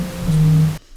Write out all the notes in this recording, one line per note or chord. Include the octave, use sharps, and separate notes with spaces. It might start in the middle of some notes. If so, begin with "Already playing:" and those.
Already playing: F3
D#3